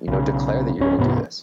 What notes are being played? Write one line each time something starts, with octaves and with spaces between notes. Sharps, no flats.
B1 C#3
D1 C#4
C#2 G#2 C3 B3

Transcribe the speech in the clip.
You know, declare that you're going to do this.